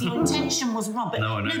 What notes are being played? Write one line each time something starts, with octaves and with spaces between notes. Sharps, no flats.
F4
F2 C#3 F3 E4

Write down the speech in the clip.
Your intention was wrong, but No, know.